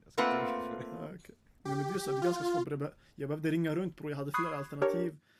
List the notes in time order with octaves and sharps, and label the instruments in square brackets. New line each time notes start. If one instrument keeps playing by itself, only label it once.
[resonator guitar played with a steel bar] A3 A#3 C4 F4 B4 F#5
[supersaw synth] G4
F4
[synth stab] B5 C#6 D#6 F#6 G#6 C7
D4 G4 A#4 C#5